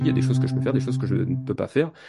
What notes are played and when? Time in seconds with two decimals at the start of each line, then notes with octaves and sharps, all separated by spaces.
0.01 C3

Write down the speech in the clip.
Il y a des choses que je peux faire, des choses que je ne peux pas faire.